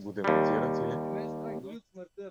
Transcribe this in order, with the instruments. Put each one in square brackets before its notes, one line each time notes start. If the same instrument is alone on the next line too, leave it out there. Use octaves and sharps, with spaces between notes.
[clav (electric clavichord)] D#2 G3